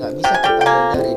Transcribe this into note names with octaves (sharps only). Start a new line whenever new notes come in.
C3 G5
G#5
G3 G5
G5
A#3 G#5